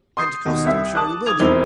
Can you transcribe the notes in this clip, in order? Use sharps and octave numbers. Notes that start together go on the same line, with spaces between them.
C6 D#6 G6 C7
D#2 B2
C2 E5
A5 D6 D#6 F#6
D6 D#6 G#6 F7
E1 F2 C4 E4 G7